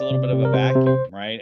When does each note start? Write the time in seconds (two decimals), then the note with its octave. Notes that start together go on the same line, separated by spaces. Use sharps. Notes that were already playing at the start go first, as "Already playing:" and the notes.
Already playing: D5
0.11 C3
0.33 C3
0.45 A#4
0.54 C3 C5
0.70 C5
0.76 C3
0.87 C5